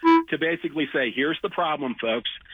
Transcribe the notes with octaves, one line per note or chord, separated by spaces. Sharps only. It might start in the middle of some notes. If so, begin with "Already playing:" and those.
E4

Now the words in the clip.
to basically say, here's the problem, folks.